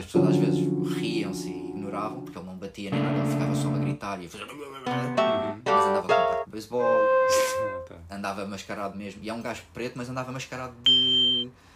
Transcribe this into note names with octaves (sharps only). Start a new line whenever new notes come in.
D3 F3 F#3 C#4
C#3 A3 A#3 D4
C3 B3
F#3 A3 G4 E5
G3 F#4 G4 A4 D5 F5
G#4 A#4 C#5 E5 F5
C5
G7